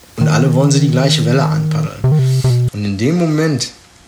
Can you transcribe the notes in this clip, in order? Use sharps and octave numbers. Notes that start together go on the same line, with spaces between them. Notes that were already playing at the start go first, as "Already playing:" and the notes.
D#3
C3
D#3
C3
C3
B2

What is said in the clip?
und alle wollen sie die gleiche Welle anpaddeln. Und in dem Moment